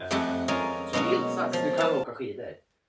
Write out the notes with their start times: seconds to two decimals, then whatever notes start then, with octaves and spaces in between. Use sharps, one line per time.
0.11 F2 G#3 A3 G4 F#5
0.48 G#3 C#4 F4 G#4 A#4
0.93 B2 F#3 G#3 A#3 C#4
1.53 F3
1.78 F5 A5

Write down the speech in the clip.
Eh, Så milt sagt, du kan åka skidor.